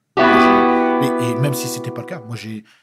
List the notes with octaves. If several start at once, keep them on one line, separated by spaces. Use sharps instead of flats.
B3 E4 F#4 G4